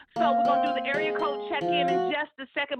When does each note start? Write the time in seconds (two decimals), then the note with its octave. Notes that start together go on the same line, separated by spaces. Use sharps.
0.16 A#3
0.45 C4
0.66 G#5
0.94 G#3
1.19 C6
1.61 F3
1.88 F#4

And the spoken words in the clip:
So we're going to do the area code check in in just a second.